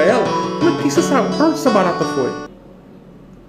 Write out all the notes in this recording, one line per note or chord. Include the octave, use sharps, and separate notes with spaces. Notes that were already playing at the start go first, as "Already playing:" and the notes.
Already playing: A3
G3
E3 F#3
E3
C#3 A3
C#3
D3 F#3
E4
F#4
D4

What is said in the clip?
ela, como é que você sabe? Para onde essa barata foi?